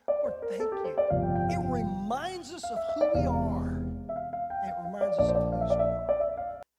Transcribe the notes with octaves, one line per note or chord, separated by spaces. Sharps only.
D5
C5
A#4
A4
G4
C5
D5
G1 F2 C3 F3 F5
G5
G5
F5
G5
F5
E5
E5
D5
E1 E2 C3 F5
E5
F5
F5
G5
F5
F5
D5
A#1 A#2 F3 A#3 D4 D5
C5
D5
F5
E5
D5
E5
D5
E5
F5